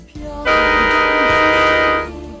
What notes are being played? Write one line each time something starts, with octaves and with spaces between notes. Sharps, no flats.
D#4 G4 G#4 A#4 B4 D#5